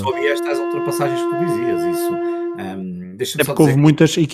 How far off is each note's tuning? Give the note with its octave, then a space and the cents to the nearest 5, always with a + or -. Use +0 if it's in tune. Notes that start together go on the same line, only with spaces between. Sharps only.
F4 -25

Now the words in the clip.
Só havia estas ultrapassagens que tu dizias, isso. Um, é porque houve muitas,